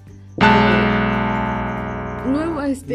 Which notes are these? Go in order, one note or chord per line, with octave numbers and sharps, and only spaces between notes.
B1 G#3 A5 F#6